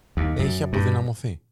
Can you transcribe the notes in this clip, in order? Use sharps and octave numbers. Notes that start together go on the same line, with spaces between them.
D#2
F#2
G2